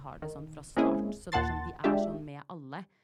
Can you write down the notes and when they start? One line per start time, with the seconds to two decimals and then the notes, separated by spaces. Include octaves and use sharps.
0.22 D#3
0.76 G#3 A#3 C4 C#4 E4 G#4
1.32 D#2 A#2 F#5 A5 C6 A6
1.84 G#3 D4 F4 G4 E5